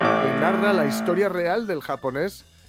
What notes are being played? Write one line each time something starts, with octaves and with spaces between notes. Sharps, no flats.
A1 A2 D6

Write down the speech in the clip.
que narra la historia real del japonés